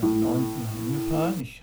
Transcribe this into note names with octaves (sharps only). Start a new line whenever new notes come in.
A2